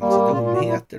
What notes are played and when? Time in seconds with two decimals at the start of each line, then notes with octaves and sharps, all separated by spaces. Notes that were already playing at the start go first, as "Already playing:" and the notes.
Already playing: G3 A#3
0.10 G4
0.31 A#2 F4
0.46 F4
0.54 F#4
0.69 E4